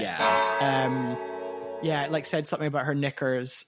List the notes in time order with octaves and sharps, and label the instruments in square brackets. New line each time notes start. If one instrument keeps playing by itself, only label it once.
[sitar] F#2 A3 C#4